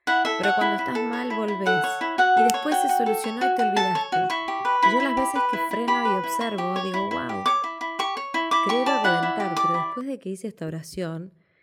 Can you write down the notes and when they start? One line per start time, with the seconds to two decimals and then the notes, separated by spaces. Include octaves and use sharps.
0.07 E4 F#5
0.25 A4 E5
0.43 C#5 F#5
0.61 E4
0.79 E4
0.95 A4
1.13 C#5
1.30 E4
1.48 E4
1.66 A4 F#5
1.84 C#5
2.01 E4
2.18 F#4 F#5
2.37 A4
2.54 C#5
2.71 F#4 G5
2.89 F#4
3.06 A4
3.24 C#5
3.41 F#4
3.59 F#4
3.76 A4 A5
3.95 C#5
4.12 F#4
4.30 E4 C#6
4.48 G4
4.65 B4
4.82 E4 B5
5.00 E4
5.17 G4
5.35 B4
5.53 E4
5.71 E4
5.88 G4 B5
6.05 B4
6.24 E4
6.40 E4 C#6
6.58 G4
6.76 C#5
6.94 E4
7.11 E4
7.29 G4
7.46 C#5 D6
7.64 E4
7.81 E4
7.99 G4 C#6
8.17 C#5
8.34 E4
8.51 E4 D6
8.69 G4 C#6
8.86 D5 A5
9.04 E4 F#5
9.23 E4
9.40 G4
9.56 D5 D6
9.74 E4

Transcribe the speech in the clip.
pero cuando estás mal volvés. Y después se solucionó y te olvidaste. Y yo las veces que freno y observo digo, wow, creer o reventar, pero después de que hice esta oración,